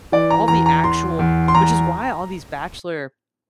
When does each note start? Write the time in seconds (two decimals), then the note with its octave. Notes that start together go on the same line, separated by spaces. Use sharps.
0.12 E3 D5
0.30 A#5
0.48 E2 A#5
0.66 A#5
0.84 E2 C6
1.19 E2
1.48 C6
1.55 E2 A#5